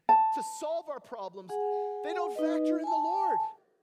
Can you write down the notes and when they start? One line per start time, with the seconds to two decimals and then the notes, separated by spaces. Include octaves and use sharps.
0.09 A5
1.49 G#4 F#5 G#5
2.36 D#4 B4 D#5
2.84 G#5 A5